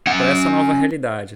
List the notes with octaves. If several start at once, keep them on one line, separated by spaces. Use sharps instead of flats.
C#4 F#5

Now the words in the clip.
para essa nova realidade.